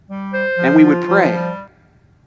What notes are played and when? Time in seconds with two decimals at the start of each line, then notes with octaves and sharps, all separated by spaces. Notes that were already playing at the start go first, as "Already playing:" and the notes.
0.08 G3
0.33 C5
0.57 F3
0.83 F4
1.07 F3
1.32 G3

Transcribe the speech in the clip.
And we would pray